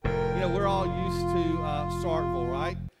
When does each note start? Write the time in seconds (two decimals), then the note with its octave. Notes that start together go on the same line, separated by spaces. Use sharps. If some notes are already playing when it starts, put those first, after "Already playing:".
0.04 F1 A2 A#4 G5
0.60 F4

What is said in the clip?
You know, we're all used to uh, Starkville, right?